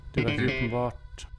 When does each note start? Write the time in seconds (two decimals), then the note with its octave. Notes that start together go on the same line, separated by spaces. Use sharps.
0.17 D3
0.27 D3
0.38 G#2
0.48 C3